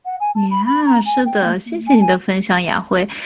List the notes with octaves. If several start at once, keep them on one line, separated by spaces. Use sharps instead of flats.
F#5
G#5
A5
B5
B5
A#5
G#5
G5
G#5
A5
G#5